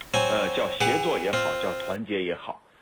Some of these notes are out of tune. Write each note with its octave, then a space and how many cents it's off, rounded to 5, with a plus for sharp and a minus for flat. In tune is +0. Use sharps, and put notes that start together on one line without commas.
F#3 +5 C4 +0 G#5 +0
E3 +10 G#4 -35 F#5 +25
C4 +0 F4 +0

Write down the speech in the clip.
呃，叫协作也好，叫团结也好，